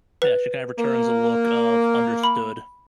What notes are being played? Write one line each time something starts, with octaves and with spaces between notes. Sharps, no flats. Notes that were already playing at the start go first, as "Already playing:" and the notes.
B4
A#3
B5